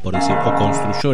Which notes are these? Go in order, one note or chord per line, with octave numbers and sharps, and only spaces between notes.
F#2 F5
F#1
F#1
C#3